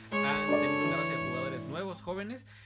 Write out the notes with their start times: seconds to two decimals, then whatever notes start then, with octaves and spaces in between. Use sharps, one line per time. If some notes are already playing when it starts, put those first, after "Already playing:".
0.11 G#3 C#5
0.48 D4 A4 D5
0.84 E3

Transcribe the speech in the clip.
Han tenido una base de jugadores nuevos, jóvenes.